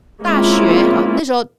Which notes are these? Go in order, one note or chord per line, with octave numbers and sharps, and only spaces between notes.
G#3 A#3 C4 C#4 E4 F4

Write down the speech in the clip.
大学好那时候